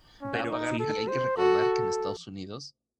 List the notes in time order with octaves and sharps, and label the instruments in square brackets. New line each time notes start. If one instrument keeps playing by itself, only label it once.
[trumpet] C#4
D#4
A4
C5
[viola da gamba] F#4 [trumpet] A4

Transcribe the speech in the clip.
La va a pagar y hay que recordar que en Estados Unidos